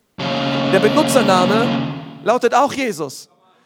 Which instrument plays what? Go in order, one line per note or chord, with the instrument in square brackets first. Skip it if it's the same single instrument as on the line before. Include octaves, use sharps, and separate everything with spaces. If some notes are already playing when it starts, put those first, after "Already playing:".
[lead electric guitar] D#2 C#3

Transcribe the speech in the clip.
Der Benutzername lautet auch Jesus.